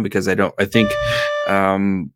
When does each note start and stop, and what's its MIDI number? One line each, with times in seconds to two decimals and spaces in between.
0.75 1.58 74